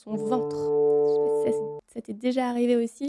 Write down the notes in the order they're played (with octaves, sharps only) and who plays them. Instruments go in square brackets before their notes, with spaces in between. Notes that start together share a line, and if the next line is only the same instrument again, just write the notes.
[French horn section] D3 A4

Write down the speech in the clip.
son ventre. Je sais pas si ça, ça t'est déjà arrivé aussi.